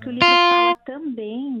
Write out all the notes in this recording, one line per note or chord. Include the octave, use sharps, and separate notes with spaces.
F4